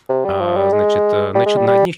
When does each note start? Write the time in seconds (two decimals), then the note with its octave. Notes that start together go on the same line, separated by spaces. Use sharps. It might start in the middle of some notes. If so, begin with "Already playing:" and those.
0.09 C3
0.25 G3
0.40 F3
0.57 G3
0.73 G#3
1.35 G3
1.46 G#3
1.56 G3
1.67 G3